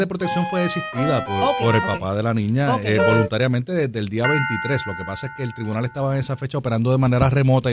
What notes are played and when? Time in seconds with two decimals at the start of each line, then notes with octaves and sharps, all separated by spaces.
0.21 C5 G#5
0.56 D#5
0.95 C4 E5
1.28 B4 G5
1.65 A#4 A#5
2.98 A4 A#4 D5
4.24 A5 F6 F#6 A#6 C7 F7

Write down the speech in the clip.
de protección fue desistida por, por el papá de la niña eh, voluntariamente desde el día 23. Lo que pasa es que el tribunal estaba en esa fecha operando de manera remota